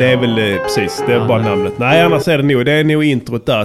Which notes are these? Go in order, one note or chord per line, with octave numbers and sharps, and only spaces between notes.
C3 E3 G3 C#5
C5
G#4
G4
A4
C#3 F#3 G#4
G#4
C#3 E3 G3 G#4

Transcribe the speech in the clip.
det. är väl eh, precis, det är Ja, bara nej. namnet. Nej annars är det nog, det är nog introt där.